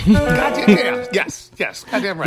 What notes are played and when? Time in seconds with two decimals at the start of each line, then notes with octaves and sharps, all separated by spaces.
0.14 D4
0.26 B3
0.38 D#3
0.50 F3
0.62 B3